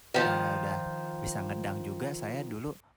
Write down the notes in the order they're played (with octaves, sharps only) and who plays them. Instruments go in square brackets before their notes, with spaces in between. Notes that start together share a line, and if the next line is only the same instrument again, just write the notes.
[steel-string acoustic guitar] D#3 F3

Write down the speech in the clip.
Uh, udah bisa ngedang juga. Saya dulu